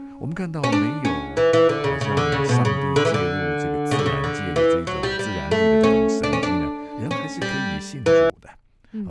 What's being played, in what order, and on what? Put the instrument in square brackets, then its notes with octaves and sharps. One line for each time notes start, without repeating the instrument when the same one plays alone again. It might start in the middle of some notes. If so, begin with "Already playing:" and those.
Already playing: [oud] C#4
C#4
D4
C#4
E3
E3
D3
C#3
C#3
D3
C#3
B2
C#3
D3
E3
D3
C#3
D3
C#3
D3
E3
F#3
G3
G3
A3
C#4
D4
C#4
D4
C#4
G3
E3